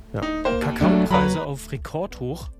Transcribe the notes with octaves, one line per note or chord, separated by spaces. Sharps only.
D#4
A#3 C5
D#2
F#3 A3 D4
D#2 F#3 B4 A#5 B5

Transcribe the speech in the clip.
Ja, Kakaopreise auf Rekordhoch.